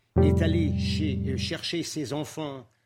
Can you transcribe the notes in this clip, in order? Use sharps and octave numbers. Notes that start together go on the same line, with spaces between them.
F2 A2 C3 G3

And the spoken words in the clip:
est allé chez, euh, chercher ses enfants